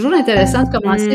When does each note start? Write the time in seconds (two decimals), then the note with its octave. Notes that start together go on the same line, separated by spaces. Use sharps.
0.14 G5
0.36 C2 A#2 F3 C4 G5